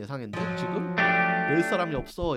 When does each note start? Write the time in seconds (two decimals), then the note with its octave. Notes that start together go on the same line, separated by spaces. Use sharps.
0.33 F3 F#3
0.98 A3 D4 G4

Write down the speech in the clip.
예상인데 지금 낼 사람이 없어